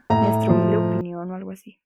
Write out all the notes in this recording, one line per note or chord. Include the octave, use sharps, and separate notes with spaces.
A2 A#5
F3